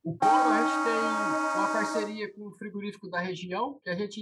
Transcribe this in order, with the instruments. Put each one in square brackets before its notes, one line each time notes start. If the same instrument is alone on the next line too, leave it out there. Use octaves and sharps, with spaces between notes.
[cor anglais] C#4 [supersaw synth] D#4 [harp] G5